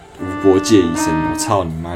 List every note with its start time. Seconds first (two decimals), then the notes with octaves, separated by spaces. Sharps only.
0.20 D4
0.95 D#4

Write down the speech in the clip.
无国界医生，我操你妈！